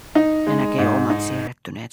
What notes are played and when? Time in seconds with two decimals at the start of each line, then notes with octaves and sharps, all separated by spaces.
0.15 D#4
0.47 G#3
0.78 G#2
1.10 D#4